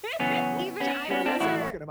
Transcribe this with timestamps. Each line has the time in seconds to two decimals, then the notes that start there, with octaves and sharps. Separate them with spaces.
0.19 F#2 C#3 E3 B3 C#4
0.80 B3 C#4
1.10 B3 C#4
1.26 C4 D4
1.40 A2 E3 E4 F#4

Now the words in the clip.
win. Even I well, listen, remember, look at him.